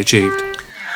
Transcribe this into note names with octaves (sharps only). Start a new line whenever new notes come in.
G4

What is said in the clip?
achieved?